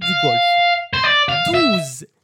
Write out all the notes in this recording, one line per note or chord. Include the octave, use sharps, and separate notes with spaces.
F5
C5
D5
F5
E5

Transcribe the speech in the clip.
du Golfe. 12.